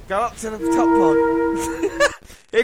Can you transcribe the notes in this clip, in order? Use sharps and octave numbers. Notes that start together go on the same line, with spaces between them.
E4 A#4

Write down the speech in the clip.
Go up to the top pod. Here